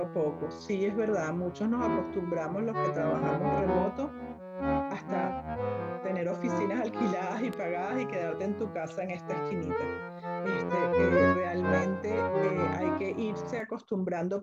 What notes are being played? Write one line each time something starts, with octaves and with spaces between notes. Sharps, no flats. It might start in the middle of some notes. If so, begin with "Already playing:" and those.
Already playing: E3
E2
E3
E3
E2
C#3
E2
E2
D#2 E4
D#2
D#2
D3
D3 F#4
D#2 D4
C4
D3 C#4
D#2 C#4
F#3 B3
D#2
D#2
F#3
D#2 C#4
D#2
F#3 C4
D#2
A#3
G#2 B3
F3
F3
F3
G#2 E4
G#2
F3 G#4
F3
E3
F#2
C#3
E3
F#2
E3
E3
E3
D3 A4
F2
A4
F2 A#4
F3
F3 A4
F2 A#4
F3 B4
F2 B4
C5
F#2 C#5
F#2
D#3 C5
C#5
C5
F#2
F#3 A#4
D#3 G4
F#2 A4
F#2 D#4
F2
D3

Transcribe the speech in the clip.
a poco. Sí, es verdad, muchos nos acostumbramos los que trabajamos remoto hasta tener oficinas alquiladas y pagadas y quedarte en tu casa en esta esquinita. este, eh, realmente eh, hay que irse acostumbrando